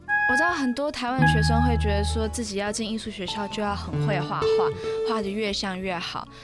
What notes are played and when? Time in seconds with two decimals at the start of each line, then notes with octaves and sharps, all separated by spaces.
0.09 G#5
1.19 D#2 G#5
3.28 A5
3.50 G#3
3.67 E2
3.93 D3
4.42 A4
4.84 A4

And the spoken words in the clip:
我知道很多台湾学生会觉得说自己要进艺术学校就要很会画画，画的越像越好。